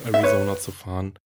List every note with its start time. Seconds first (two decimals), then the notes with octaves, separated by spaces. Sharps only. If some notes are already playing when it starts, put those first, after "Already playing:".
0.14 E5
0.23 B4 C#5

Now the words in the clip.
Arizona zu fahren,